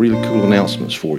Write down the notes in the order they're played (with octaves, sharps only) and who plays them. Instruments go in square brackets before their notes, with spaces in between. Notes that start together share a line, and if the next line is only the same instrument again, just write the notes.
[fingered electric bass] A#2 [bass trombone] D4 [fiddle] C5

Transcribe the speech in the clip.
really cool announcements for